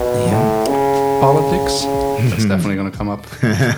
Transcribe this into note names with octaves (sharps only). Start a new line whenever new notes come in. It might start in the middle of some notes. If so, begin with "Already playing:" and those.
Already playing: B2
A2
C#3
C#3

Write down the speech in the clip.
Yeah. Politics. That's definitely going to come up.